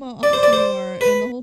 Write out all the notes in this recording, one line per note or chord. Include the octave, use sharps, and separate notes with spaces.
D5
C5
D5
C5
B4